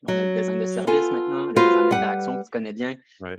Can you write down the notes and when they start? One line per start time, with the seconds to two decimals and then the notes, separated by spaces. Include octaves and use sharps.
0.08 F#3
0.87 B3 F4 A4 G#5
1.56 F4 F#4 B4 C5
1.91 G3 B4 F#5